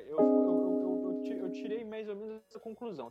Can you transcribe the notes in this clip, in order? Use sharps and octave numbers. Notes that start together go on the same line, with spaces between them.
C4 D4 G#4 D#5